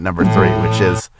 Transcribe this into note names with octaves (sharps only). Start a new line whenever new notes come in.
A2
A2